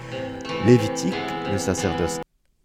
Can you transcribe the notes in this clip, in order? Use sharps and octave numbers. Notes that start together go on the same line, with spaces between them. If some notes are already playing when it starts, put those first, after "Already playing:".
Already playing: E3 A3
C3
E3 A3
C3
E3 G#3 B3 E4
C3
E3 G#3 B3 E4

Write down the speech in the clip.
lévitique, le sacerdoce